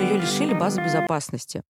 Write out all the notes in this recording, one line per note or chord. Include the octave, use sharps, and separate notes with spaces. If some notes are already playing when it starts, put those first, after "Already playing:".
Already playing: D3 G3 B3
F4
D#4
F4